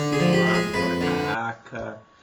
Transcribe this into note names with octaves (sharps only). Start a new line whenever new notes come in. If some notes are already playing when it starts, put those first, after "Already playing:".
Already playing: D3
G#4
F3
G4
G#3
G#4
F2 B4
D3